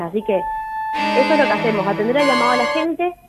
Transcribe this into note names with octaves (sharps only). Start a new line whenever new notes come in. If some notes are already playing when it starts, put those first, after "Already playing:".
A5
G#3 D4 D#4
E3
D4 C#5 C6 F#6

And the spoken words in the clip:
Así que eso es lo que hacemos, atender al llamado a la gente.